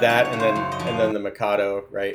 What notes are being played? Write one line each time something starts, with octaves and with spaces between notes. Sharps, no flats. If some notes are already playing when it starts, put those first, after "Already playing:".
Already playing: C#3 F#3 D#4 D#5 F#5
A3 C#5
C#5
C#3
C5
F#2
D#5
F3
F5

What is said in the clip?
that, and then and then the Mikado, right?